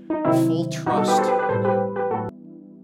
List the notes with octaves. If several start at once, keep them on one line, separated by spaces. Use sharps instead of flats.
D#4
C3 D#3 F#3 C4 E4
B2 G3 D#4 F#4
F#4 A4
G4 B4
A4 C5
G4 B4
G4 B4
A2 G3 A4 C5
G4 B4
G4 B4
A2 F#3 F#4 A4